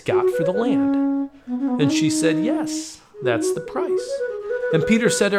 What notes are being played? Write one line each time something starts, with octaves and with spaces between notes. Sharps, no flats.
F#4
F#4
B4
C#5
B4
C#4
B3
C#4
B3
C#4
D#4
G#4
F#4
D#4
F#4
B4
G#4
F#4
F#4
B4
C#5
B4
G#4
G#4
B4
B4
G#4
B4
B4